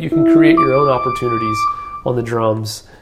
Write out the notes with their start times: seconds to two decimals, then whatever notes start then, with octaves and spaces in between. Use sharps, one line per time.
0.12 E4
0.57 D6